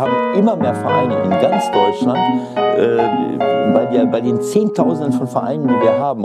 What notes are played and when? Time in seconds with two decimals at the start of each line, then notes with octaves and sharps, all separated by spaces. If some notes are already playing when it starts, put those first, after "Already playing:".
0.05 A#3 B4 D#5
0.33 F#3
0.61 G#2
0.89 D#3 B4
1.10 C#5
1.17 A#3
1.31 C#5 F5
1.45 F#3
1.52 F5 G#5
1.73 G#3 F#5 A#5
2.01 B2
2.15 F#5 A#5
2.28 B2
2.56 G#3 D#5 F#5
2.84 G#3
2.99 F5 G#5
3.13 B2
3.40 G#3 C#5 F5
3.68 B2
3.97 B2
4.25 G#3
4.53 G#3
4.80 B2
5.08 B2
5.37 A#3
5.65 B2 B4
5.81 C#5